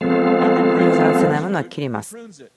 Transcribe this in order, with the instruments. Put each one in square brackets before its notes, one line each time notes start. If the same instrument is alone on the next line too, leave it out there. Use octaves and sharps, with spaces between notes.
[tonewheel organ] F3 G#3 B3 C4 A4 F5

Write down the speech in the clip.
実をならせないものは切ります。